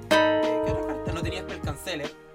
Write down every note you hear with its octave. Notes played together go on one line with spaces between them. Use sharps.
D#4 A4 B5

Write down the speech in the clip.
¿Qué otra carta? No tenía Spell Canceler.